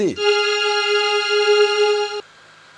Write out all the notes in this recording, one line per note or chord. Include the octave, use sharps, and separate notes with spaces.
G#4 F6